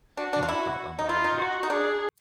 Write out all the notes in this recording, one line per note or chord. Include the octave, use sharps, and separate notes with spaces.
D4 F#4
D4
F4
E4 F#4
D#4
E4 F4
D#4
F#4
D#4
D4 G#4